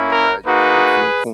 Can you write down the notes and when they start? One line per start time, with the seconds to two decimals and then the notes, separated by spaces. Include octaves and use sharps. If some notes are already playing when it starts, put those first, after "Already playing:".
Already playing: A#3 C#4 E4
0.09 A#4
0.45 A#3 D#4 F#4 G#4 B4